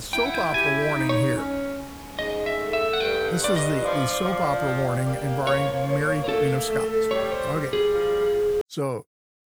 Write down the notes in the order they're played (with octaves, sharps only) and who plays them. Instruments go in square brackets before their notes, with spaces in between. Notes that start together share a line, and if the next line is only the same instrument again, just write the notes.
[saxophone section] E4 [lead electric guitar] G5
[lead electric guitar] F#5
G5
[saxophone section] G4 [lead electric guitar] G#5
[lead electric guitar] G5
[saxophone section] D#4
[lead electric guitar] C#5
[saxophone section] C#4
C#4
[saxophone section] G#2 [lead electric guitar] D#5
[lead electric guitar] E5
[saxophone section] A3
[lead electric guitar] E5
F#5
[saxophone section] G2 [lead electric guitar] G5
[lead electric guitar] F#5
[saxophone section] G2 [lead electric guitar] D5
[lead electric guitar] D#5
[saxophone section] F3 [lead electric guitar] D5
[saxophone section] F3
G4
A#3
[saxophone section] F3 [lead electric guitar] C#5
[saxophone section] A#3
[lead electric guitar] A#4
[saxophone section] A3 [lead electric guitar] A4
[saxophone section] A3
[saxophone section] G3 [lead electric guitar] C#5
[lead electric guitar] C5
[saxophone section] G3
[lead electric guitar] G#4
[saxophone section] F3
F3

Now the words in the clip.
soap opera warning here. This is the the soap opera warning involving Mary Queen of Scots. Okay. So